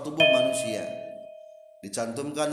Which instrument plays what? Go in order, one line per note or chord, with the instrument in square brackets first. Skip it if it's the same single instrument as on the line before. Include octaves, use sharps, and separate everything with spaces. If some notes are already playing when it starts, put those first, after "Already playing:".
[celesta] D#5 E5 D#7 G7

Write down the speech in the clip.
tubuh manusia. Dicantumkan